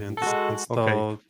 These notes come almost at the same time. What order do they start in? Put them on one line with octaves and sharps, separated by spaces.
A4 F#4 G#3